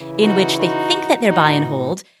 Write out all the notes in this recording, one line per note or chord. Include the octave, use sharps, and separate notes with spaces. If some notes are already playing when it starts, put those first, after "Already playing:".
Already playing: C#3 E3
D#4 F#4
D#4 F#4
A2 E3 D#4 F#4